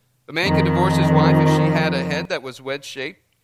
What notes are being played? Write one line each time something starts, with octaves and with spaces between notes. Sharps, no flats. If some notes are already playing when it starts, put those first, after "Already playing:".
F2 D#3